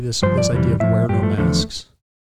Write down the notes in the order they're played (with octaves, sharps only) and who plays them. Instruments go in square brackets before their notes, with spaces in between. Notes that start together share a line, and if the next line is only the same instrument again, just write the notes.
[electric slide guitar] G2 F3 C5
D5
F2 C3 E3 G3
A2 F3 E5
G2 F3 G4
A3
E2 D3 F3 A3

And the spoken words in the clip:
This this idea of wear no masks,